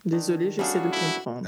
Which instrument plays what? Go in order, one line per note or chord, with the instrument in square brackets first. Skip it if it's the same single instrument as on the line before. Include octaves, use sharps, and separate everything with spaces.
[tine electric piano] D#3 D4
[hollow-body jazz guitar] G3 A3 D4 [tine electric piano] C#4 G#4 F5 [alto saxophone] F#4
[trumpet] E4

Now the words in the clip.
Désolée, j'essaie de comprendre.